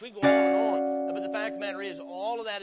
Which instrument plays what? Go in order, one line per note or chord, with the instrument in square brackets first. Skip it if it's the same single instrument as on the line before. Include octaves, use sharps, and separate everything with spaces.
[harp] C#4 F#4 D5 F5 F#5